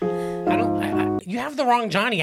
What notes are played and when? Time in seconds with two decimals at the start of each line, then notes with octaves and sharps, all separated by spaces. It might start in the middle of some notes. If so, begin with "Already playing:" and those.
0.02 F3 G#4
0.47 G#2 F4
0.92 G#2 F#4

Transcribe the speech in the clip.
I don't. I, I, you have the wrong Johnny.